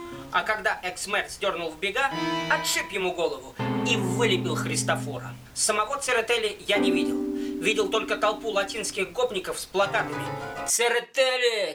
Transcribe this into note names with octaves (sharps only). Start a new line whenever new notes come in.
D#3 E3 B3 E4 B5
B2 G#3 C4 A4
B3 C4 D4 G4
C3 D#3 G4 F5 G#5
D3 E5
A2 C#3 D#4 G#4 B4 D#5
C4 A4
F4 A#4 F5 F#5
C#4 E4 F4 D#5 E5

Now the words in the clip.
А когда экс-мэр сдернул в бега, отшиб ему голову и вылепил Христофора. Самого Церетели я не видел. Видел только толпу латинских гопников с плакатами «Церетели!